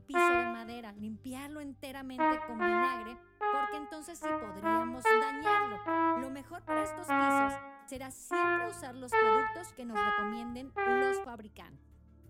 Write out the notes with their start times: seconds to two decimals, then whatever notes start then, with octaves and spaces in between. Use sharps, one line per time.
0.15 F4
2.19 D#4
2.60 F4
3.42 G#4
4.23 D#4
4.64 E4
5.05 A4
5.46 G#4
5.87 E4
6.68 D#4
7.09 C#4
8.31 F4
9.13 A4
9.95 G#4
10.77 G4